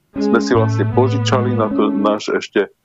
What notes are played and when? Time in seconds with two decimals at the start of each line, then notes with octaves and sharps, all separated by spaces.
0.15 G#3 C#4
0.55 A2 A3
0.93 A2 B3
1.32 G#3
1.71 A3 C#4